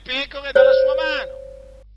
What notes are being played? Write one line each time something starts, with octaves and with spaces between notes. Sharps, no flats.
C5 C#5